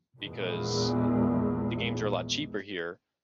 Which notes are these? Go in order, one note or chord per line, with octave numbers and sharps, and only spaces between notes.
A#1 E2 A#2 G#3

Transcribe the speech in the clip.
because the games are a lot cheaper here,